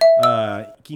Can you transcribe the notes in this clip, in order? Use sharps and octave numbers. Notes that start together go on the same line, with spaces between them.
E5
E6